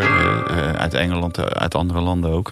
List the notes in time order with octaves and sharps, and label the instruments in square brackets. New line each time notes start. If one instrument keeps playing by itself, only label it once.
[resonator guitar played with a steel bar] C#4 D4 G4 G#4 C5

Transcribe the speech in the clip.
eh, eh, uit Engeland, uit andere landen ook.